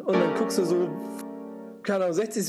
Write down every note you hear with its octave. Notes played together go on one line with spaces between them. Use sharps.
F#3 A3 C#4 G4 A#4 D5